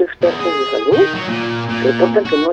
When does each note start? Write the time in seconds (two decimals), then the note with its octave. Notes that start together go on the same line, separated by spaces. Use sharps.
0.22 E2
0.40 G#4
0.92 D#3
1.14 F#3
1.28 A#2
1.69 A#2
2.25 F#4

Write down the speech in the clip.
expertos de salud reportan que no